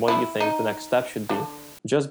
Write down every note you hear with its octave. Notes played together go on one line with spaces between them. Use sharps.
E4
D#4
D3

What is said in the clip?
what you think the next step should be just